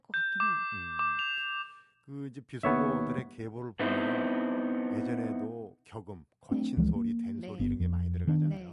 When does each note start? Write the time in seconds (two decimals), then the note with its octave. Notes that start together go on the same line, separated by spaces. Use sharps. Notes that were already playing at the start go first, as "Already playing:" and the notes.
0.14 G6
0.40 D6
0.99 D6
1.19 F7
2.63 D#2 B3 C#5 E5
3.79 B3 C4 D#4 E4
6.51 A3 C4 D4
6.77 C#2 E3 F3 G#3
6.96 A#3
7.59 G1 B3
7.80 F2
8.27 D#3 B3 D4